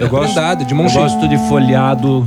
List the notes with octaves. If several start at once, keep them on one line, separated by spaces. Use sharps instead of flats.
B3 G5
A3 F#5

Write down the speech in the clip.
É Eu gosto- prendada, de mão Eu gosto de folhado.